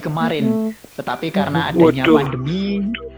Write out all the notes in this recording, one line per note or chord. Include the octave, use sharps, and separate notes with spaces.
A#3
A3
G3
E3
F3
A#3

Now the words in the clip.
kemarin. Tetapi karena adanya Waduh. pandemi,